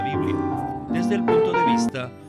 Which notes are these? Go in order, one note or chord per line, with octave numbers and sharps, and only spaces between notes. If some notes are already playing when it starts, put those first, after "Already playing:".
Already playing: G4
F#2 D#3
C2
A#2
C2 A4
A#4
A#2